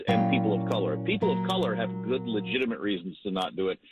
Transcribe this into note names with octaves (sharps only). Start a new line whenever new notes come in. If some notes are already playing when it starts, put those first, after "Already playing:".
A#2 F#3 C#4 E4 F5 G5
A#2 F#3 A#4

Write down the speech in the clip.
and people of color. People of color have good, legitimate reasons to not do it.